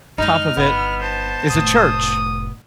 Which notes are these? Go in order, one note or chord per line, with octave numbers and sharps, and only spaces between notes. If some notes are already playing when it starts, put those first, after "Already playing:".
F#2 G#3 D#4 F6
G1 B3
C5 A5
F1 A2 D#6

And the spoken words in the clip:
top of it, is a church